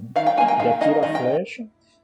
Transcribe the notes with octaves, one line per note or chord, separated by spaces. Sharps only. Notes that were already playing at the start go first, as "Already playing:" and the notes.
D#3 F5
G5
D#4 G#5
A#3
G5
D#3 F5
A#3 D#4 D#5
D#3 D#5
G5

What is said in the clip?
Né? Ele atira a flecha,